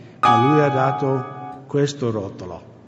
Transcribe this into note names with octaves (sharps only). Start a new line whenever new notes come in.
F#5 G#5 D6 D#6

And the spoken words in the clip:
ma lui ha dato questo rotolo,